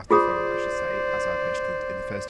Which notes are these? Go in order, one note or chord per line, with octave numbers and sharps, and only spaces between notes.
F4 G#4 C5 D5 D#6